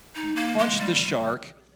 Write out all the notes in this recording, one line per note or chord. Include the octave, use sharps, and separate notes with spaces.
D#4
A#3
G#3
G3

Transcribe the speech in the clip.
You punch the shark